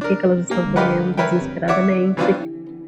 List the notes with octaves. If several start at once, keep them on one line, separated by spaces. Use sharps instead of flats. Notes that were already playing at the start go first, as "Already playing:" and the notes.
D4 A#4
A#3
F4 G4 A#4 B4 D#5 F#5
A#4 B4 C#5 E5 G5
C#5 D5 E5 F#5 D6
E3 F#3 B3 C4 D4 F4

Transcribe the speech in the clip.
que, que elas estão comendo desesperadamente,